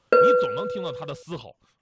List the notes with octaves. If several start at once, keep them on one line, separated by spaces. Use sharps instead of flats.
B4